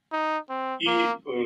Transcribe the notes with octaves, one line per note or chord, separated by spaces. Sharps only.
D#4
C4
A#3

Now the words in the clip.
i e,